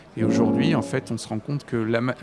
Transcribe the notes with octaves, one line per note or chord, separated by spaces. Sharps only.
G#2 F3 A#3 C#4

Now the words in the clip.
Et aujourd'hui, en fait, on se rend compte que